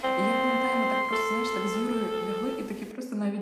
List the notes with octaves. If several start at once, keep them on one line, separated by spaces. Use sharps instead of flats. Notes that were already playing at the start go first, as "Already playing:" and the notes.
C4 C6
A4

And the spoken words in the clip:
І я пам'ятаю, ми так просто знаєш, так з Юрою лягли, і такі просто навіть